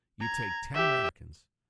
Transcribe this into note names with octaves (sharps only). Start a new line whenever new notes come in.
A#5 G#6
G4 E5